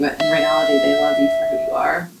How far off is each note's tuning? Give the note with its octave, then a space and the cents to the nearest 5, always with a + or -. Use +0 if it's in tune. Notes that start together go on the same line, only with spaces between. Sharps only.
E5 -5